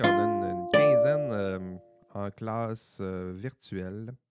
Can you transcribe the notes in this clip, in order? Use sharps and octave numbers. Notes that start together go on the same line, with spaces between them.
F4
D5